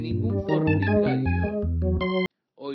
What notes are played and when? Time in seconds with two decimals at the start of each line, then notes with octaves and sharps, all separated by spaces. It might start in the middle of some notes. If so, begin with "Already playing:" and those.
Already playing: A#2
0.11 G2
0.30 G3
0.48 D#3 A#5
0.67 G2 A5
0.82 A5
0.87 G#3 G#5
1.06 C3 F#5
1.25 F2 G#5
1.43 G#3
1.62 E2
1.82 F#3
2.01 F#3 C6